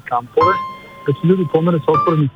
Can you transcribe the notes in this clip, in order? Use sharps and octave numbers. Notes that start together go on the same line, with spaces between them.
C6
D6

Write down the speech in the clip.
kampove, da se ljudi pomere sa otvorenih